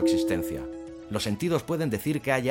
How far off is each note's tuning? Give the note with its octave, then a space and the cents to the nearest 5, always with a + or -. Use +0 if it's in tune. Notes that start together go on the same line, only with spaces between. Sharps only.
E4 +0 C5 +0